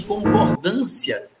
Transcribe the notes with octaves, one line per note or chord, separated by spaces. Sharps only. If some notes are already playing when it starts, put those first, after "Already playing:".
G#1 G#2 F3 A#3